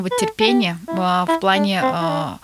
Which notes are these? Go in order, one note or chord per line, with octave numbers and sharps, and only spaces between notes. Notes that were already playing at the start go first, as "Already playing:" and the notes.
B4
A4
A4
G4
E4
E4
D4
C4
E4
D4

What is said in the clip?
быть терпение в плане